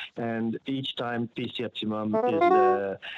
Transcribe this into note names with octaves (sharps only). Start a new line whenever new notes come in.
A3
B3
E3
F4
F#4